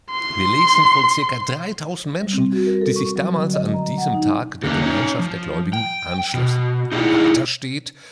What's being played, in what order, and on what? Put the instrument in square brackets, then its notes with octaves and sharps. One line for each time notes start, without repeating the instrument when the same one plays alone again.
[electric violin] C6
[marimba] G3
C4
F#4
A#4
A4
C#6
F#3
D3
D#5
A#5
F#5
D#4
[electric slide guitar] D3 A#3 C#4 B4
C#4 D#4 C#5
F3
G5
B2
D#4 E4 G#4 D5 F#5 G5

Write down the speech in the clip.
Wir lesen von circa 3000 Menschen, die sich damals an diesem Tag der Gemeinschaft der Gläubigen anschlossen. Weiter steht